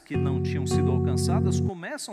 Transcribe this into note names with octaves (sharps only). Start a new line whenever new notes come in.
F#2 C#3 F3 A#3 F#4
F#2 C#3 F3 A#3 F#4
F#2 C#3 F3 A#3